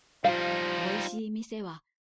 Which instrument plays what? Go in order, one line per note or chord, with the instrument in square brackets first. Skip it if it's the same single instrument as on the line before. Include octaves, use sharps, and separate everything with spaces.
[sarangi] F3 [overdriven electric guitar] G3 D#4 [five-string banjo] F5